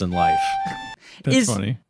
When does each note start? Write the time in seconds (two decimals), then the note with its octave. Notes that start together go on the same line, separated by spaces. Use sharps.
0.13 G5
0.63 A5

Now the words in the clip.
in life That's Is- funny.